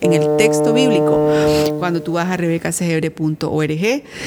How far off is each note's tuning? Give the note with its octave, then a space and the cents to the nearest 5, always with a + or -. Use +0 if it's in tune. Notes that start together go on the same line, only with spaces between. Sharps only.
D3 +45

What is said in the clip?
en el texto bíblico. Cuando tú vas a rebecasegebre.org,